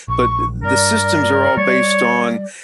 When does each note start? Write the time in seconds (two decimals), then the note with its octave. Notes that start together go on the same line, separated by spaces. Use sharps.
0.08 A#1 C#6
0.63 G2 A#4 D5
1.57 G3 C#5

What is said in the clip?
but the systems are all based on